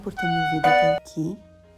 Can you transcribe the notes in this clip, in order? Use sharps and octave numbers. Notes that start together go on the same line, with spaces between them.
F#5
B3 D5 F#5